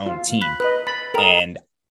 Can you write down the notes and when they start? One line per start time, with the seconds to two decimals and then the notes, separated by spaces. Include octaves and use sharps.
0.06 F4
0.41 B5 F#6 B6
0.60 B4 D#5 B5 F#6
0.87 B5 A6
1.14 A4 A#4 G5 A#5 D#6